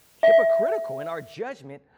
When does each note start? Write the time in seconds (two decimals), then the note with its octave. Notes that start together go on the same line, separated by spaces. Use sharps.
0.23 E5